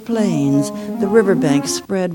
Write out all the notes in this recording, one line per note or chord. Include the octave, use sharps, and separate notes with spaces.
A#3
G#3
G#3
G#3
G#3
A#3
G#4
F#4
A#3
C4
C4
C#4
F4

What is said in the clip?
plains, the riverbank spread